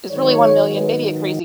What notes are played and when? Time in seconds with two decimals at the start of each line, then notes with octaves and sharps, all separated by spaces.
0.11 G#2 D#3 F#3 C#5
0.72 B4